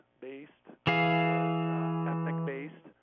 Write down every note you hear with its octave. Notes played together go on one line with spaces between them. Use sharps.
E3 G#4 F5